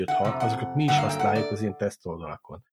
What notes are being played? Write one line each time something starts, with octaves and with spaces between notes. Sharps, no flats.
F#5
F2 C3
F#5
G2 D3 F#3 A#3 F#5
F5
G5
F#5
D5